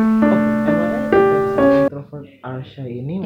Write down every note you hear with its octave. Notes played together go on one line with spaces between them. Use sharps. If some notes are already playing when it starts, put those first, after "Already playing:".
Already playing: A3
D4
D4
G4
C#4